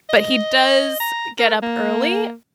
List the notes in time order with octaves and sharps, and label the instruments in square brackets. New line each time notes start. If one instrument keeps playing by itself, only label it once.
[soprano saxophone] D#5
A#5
A#4
A#3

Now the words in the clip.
but he does get up early